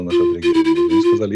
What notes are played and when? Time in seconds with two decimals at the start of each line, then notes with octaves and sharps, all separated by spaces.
0.11 F4
0.43 F4
0.54 E4
0.65 E4
0.75 F4
0.89 E4
1.04 F4